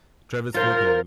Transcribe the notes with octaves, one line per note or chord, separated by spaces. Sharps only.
F4 A#4 C5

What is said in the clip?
Travis Fulgham.